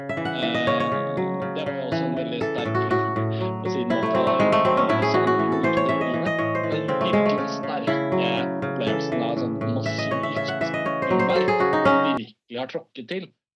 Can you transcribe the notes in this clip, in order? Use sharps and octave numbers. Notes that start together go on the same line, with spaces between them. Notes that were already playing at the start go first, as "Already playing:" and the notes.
Already playing: C#3
E5
E3
F#5
E3 E5
D#5
C#3 C#5
C#5
C#3
F#3
C#3
C#3
E3
E3
E3 A4
A4
A2
F#4
A2 F#4
A2
F#3
F#3
C3 E4
A3
F#3 C4
A3
D#3 G#3
A3
F#3 C4
C#4
A2 E4
G#4
E3 F#4
F#4
E3
A4
E3 C5
C#5
E3 E5
D#5
E3
D#5
A2 C#5
C5
E3
A4
C#3 C4
A3
C#3 G#3
A3
C#3
C#3
C#3 E4
F#3
C#3
C#3
E3 A4
E3
A2
A2
E3 E5
D#5
E3 C#5
E5
C#3 E5
F#5
E3 E5
D#5
C#3 C#5
C5
F#3
C5
C5
F#3 A4
G#4
C#3 F#4
D#4
F#3 C#4